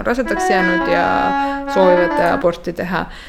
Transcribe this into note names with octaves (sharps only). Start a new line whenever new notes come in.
E4
F#4
E4
C#4
C#4
D4
E4
D4
C#4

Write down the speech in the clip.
on rasedaks jäänud ja soovivad aborti teha